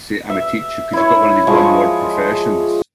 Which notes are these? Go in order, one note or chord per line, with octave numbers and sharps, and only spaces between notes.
E5
E4 C#5
F3 G#3 C#6
C#6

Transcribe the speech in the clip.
say I'm a teacher because you've got one of these one word professions.